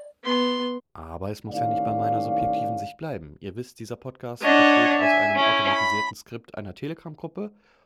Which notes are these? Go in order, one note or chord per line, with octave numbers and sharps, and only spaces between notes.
B3 C6
C2 A2 D#3 C#4 D5 F5
D4 C#5 D#5 F#5
E5 G#5
C#4 E4
B5